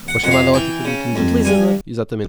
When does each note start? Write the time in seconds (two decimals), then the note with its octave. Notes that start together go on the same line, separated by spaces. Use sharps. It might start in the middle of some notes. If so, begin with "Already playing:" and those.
0.08 F#5
0.24 F2 F#5
0.31 F5
0.54 E3 G5
0.85 C#3
1.16 F2
1.45 G2 G#5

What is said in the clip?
Ou chamada ótica do utilizador. Do utilizador, Exatamente.